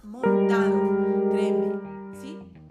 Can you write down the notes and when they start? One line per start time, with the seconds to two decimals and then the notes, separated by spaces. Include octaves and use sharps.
0.23 G3 G#3 G4 A#4